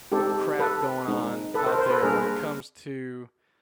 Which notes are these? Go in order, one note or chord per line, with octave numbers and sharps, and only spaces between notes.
G#3 C4 D#4 G4 A4
A4 B4
G#3 C4 D#4
A4 B4
A#4 C5
A#4 C5
A4 B4
G3 A#3 D4 G#4 A#4